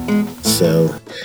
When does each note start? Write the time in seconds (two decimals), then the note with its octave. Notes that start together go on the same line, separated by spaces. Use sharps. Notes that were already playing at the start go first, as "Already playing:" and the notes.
Already playing: E2 B2
0.08 G#3
0.45 A2 E3 A3
0.64 A3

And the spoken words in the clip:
So